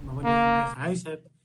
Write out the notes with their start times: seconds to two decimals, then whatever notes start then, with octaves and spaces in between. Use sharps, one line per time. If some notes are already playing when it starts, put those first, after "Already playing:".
0.25 A#3